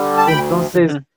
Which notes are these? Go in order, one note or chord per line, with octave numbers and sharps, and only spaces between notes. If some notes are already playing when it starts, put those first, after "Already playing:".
Already playing: D3 G3
A5
D2 G5 B5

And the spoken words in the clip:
Entonces,